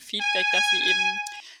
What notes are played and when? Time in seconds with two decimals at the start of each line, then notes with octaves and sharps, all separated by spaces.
0.20 G#5
0.51 G#5
0.82 G#5